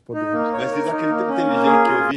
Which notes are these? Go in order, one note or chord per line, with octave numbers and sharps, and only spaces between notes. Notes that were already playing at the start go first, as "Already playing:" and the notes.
D#4
A#3
C#5
A#4
D#4
A#3
C#4
A#3
G#4
F4